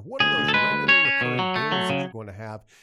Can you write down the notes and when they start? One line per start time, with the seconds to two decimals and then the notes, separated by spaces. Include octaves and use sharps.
0.20 D2 G#4
0.38 D2
0.48 A4
0.54 G#3 B4
0.71 D2
0.88 C#4 C#5
1.05 C#4
1.21 B2
1.39 F#3
1.56 A3
1.72 F#3
1.90 C#3